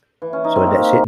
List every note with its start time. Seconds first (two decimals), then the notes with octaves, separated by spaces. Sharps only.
0.22 E3
0.33 C#4
0.44 D#4
0.56 C4
0.67 A#3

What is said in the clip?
So that's it.